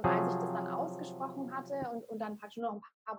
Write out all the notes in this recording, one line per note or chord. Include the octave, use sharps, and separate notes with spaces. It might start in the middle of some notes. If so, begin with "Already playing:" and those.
C3 F3 F#3 G#4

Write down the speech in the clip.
Und als ich das dann ausgesprochen hatte und, und dann praktisch nur noch ein paar